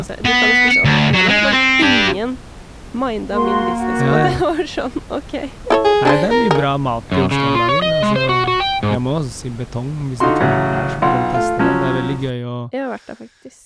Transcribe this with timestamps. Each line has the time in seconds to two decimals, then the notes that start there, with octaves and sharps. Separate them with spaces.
0.25 B3
0.85 D2
1.13 F#3
1.28 G#3
1.52 C4
1.83 D4 G4
3.33 A#3 F#4 C6
3.77 F#4
5.70 E4 A4 C#5
5.85 G#4
6.05 D4 G#4 A4 C5
6.31 A#4
6.51 C#3 G#4 A#4
7.12 F#2
7.31 C#3
7.55 F4
7.69 C#5
7.82 D#5
8.03 G#3
8.16 C5
8.29 F#4
8.48 F#4
8.60 G5
8.83 G#2
10.20 D3 D#4 F4 F#4 C6
10.40 A1 C#3 F#3 F#5
11.02 B1 F4 F#5 C6
11.34 A3 F4
11.59 F3 F#3 C#4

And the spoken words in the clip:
spise. Du kan jo spise overalt alene, men ingen minda min business på Ja, det. ja. Det var sånn OK. Nei, det er mye bra mat i Oslo om dagen. Altså, jeg må også si betong. Hvis dere ikke har vært der, så må dere teste det. Det er veldig gøy å Jeg har vært der, faktisk.